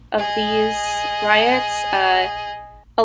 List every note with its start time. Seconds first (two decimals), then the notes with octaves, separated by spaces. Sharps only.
0.18 G#4 D#5